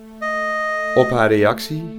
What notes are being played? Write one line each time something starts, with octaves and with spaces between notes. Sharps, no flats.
D#5